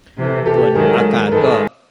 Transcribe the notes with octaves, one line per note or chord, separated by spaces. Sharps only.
C3 E3 A3
G4 A4
G#2 D#3 F#3 A3 G#4 A#4
A#4
G#2 D#3 G#3 A4 B4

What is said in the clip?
ส่วนอากาศก็